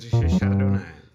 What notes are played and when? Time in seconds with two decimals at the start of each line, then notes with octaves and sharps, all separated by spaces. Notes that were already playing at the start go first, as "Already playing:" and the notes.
0.13 A#2
0.22 E2
0.32 F#3
0.41 G2